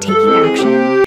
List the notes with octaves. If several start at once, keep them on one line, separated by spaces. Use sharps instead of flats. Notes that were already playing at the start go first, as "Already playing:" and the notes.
Already playing: G2
A4
E3 G#3 C4 A4
G#4
C3 G4